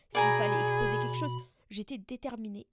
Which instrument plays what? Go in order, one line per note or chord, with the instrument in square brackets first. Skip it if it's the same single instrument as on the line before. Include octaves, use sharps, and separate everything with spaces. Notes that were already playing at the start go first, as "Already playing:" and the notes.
[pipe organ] B2 B5 [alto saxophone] G#4 [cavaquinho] D5 G#5 A#5